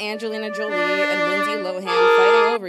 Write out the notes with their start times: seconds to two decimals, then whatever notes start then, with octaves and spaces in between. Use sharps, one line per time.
0.09 D5
0.69 D4
1.87 G#4 A#4 A5 D6